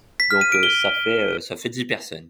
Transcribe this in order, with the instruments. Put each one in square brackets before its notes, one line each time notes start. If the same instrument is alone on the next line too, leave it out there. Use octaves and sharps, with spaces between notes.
[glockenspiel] B6
F6
D#7
D7
G7